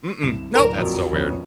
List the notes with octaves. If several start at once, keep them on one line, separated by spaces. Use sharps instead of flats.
C2 E7
D1 D4 A#4 E7
A#1 F2 F#3
F2 B3 C#4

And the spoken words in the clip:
Mm-mm. Nope. That's so weird.